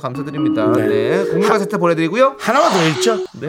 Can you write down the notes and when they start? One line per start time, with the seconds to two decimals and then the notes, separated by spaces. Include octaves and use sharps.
0.15 C#4
0.38 D#4
0.61 F#4
0.85 G#4
1.08 A#4
1.31 G#4
2.95 F#4